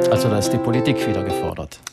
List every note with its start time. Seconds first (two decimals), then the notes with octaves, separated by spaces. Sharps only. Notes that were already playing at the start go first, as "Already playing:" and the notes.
Already playing: C3 F3
0.16 C4
0.44 E4
0.73 A4
1.01 G4
1.30 G4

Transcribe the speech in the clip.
Also da ist die Politik wieder gefordert.